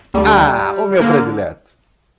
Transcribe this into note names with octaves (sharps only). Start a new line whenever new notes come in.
D2 D3 G3
D3 A#3